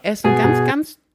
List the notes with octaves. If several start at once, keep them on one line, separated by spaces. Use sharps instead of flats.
B2 G#4
B2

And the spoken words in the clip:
er ist ein ganz, ganz